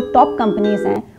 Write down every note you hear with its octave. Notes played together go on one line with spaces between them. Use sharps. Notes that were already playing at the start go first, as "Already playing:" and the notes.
Already playing: D4 G#4
D4
F4
G#3 G4 B4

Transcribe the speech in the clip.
ٹاپ کمپنیز ہیں،